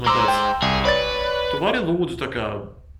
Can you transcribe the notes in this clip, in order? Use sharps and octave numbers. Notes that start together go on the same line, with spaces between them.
G#3 C5 A#5 D6 E6
G5
C2 G#4
B4 C#5 D5 A6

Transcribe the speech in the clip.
Man tāds, tu vari lūdzu tā kā